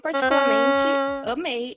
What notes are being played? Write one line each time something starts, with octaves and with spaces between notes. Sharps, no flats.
C#4
C4
C#4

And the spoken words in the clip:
particularmente amei.